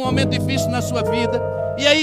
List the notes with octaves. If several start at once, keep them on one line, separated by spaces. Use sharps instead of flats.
G1 G2 D#3 G#3 B3 D#5
E5
D#5
A4
A#4
C5
D#5
E5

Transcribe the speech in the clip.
momento difícil na sua vida, e aí